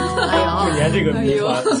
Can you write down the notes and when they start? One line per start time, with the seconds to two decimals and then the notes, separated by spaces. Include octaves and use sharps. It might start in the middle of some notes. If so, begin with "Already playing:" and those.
Already playing: E2 C#3 E3 G#3 F#4 B4
0.32 E2 E4 G#4
0.79 C#3 E3 G#3